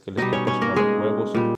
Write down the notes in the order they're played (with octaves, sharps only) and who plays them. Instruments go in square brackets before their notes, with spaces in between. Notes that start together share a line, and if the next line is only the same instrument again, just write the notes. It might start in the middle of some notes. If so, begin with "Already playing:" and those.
[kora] B2 G3 D#4 D#5
C#4 C#5
C#4 C#5
A#3 A#4
G#3 G#4
A#2 G3